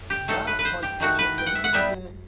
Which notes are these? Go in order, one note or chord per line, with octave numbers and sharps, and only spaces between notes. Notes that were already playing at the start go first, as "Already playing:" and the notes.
Already playing: A2
G4
F#3 A3 D#4 A4
B4
B4
C5
G4
D#3 A3 D#4 F#4
B4
G5
F#5
E5
F#5
A2 G3 B3 D#4 E5